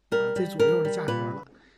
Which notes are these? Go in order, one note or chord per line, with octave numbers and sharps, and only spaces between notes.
G3 A#4
G3
G3 A#4
G3
A#2 B4